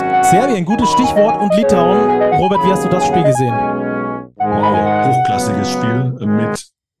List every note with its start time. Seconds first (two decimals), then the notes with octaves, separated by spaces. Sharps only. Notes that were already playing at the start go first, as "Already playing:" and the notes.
Already playing: G#1 F#2 F#3 C#4 F#4
0.13 F#5
0.24 F#5
0.70 D#2 D#3 F#3 C#4 G#5
0.82 B5
0.92 B5
1.04 G#5
1.16 D#5
1.28 G#5
1.39 G#5
1.50 D#5
1.62 B1 B2 B3 G#4 C#5
2.08 G#5
2.20 D#5
2.32 F#5
2.42 G#5
2.55 D#2 C#3 F#3 B3 G#4 B5
3.01 G#5
3.13 F#5
3.24 D#5
3.35 G#5
3.46 B1 B2 G#3 C#4
4.40 G#2 D#3 G#3 F#5
4.51 G#5
4.63 B5
4.74 G#5
4.86 F#5
5.31 C#2 C#3 F#3 B3
6.23 G#1 G#2 D#3 G#3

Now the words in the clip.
Serbien, gutes Stichwort und Litauen. Robert, wie hast du das Spiel gesehen? Wow, hochklassiges Spiel mit